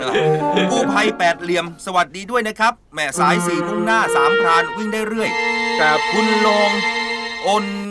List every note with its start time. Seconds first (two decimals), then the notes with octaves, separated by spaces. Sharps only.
0.05 G4
0.18 D#3
0.40 D4
0.52 F#3
0.68 A#3
0.82 C#4
3.15 F3
4.03 A#4
5.19 A#3 A4 C6 A#6 C7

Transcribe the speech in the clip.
กู้ภัยแปดเหลี่ยมสวัสดีด้วยนะครับแหมสายสี่มุ่งหน้าสามพรานวิ่งได้เรื่อยครับ คุณลองอน